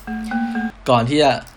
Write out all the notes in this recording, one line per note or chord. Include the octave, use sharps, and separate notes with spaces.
A3
A#3
A3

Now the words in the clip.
ก่อนที่จะ